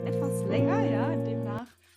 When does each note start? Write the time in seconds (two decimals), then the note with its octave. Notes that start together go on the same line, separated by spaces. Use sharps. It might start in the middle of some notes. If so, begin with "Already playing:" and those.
Already playing: A#2 F3 A#3 C5
0.49 A#2 A3 C#4 C#5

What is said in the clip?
etwas länger, ja. Demnach,